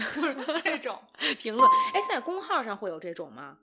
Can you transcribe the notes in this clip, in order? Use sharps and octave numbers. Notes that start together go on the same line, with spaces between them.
C6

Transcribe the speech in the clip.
就是这种。评论。哎，现在公号上会有这种吗？